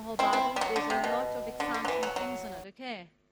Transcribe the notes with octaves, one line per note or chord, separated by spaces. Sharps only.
C4 E4
C4 E4
G3
F#3
D3
C3
B2
D3
D3
F#3
E3
F#3
F#3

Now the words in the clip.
whole Bible, there's a lot of exciting things in it, okay?